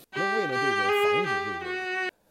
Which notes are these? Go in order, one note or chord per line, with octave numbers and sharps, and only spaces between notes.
G4
G4
G#4
G4
F#4